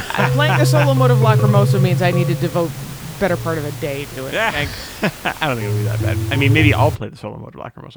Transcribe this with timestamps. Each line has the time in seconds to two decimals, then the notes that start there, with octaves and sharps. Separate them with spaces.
0.18 C3
0.58 C3
0.97 C3
1.22 A#2
1.39 C#3
1.48 C3
1.74 C#3
2.13 C#3
3.29 A#2
5.61 A2
6.00 F#2
6.34 A2
6.39 A#2
6.58 F2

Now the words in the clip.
Playing the solo mode of Lacrimosa means I need to devote better part of a day to it. I think. I don't think it'll be that bad. I mean, maybe I'll play the solo mode of Lacrimosa.